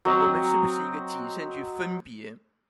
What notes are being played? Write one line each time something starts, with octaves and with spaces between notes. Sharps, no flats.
F#3 C4 D#5